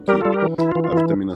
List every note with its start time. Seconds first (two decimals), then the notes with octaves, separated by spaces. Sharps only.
0.08 G3 G4 A#4
0.21 G3 F4 A4
0.33 G4 A#4
0.42 E3
0.58 E3 E4
0.71 F4
0.75 E3
0.84 F4
0.92 E3 E4